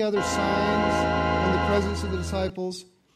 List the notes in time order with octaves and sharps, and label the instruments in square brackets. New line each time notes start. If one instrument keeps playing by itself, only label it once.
[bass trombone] A1 [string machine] E2 E4 F6 [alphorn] G#3 [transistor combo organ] C4 B4 F5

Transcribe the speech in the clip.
other signs in the presence of the disciples,